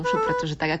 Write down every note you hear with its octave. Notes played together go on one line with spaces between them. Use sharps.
B4
A4
B4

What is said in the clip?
omšu, pretože tak